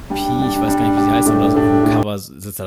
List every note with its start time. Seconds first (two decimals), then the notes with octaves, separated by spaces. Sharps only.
0.10 G3 D4 G4
0.39 G3 D4 G4
0.68 G3 D4 G4
0.97 G3 D4 G4
1.25 A2 A3 D4 G4
1.54 A2 A3 D4 G4
1.83 A2 A3 D4 G4